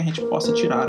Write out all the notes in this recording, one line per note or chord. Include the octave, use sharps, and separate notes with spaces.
A#3
A#3
A#3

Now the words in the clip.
a gente possa tirar